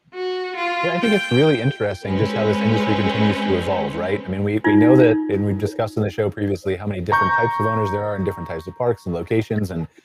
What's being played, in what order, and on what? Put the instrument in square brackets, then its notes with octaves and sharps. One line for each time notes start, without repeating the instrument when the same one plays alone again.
[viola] F#4
F4
G5
[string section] G#3 C4 C#4 B4
[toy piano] D#4 F4
[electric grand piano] A#5 C#6 G6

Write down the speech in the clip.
Yeah, I think it's really interesting just how this industry continues to evolve, right? I mean, we, we know that, and we've discussed in the show previously how many different types of owners there are in different types of parks and locations, and